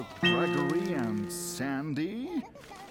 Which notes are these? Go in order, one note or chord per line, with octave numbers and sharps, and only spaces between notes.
F3 A#6 E7 G7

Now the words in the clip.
Gregory und Sandy?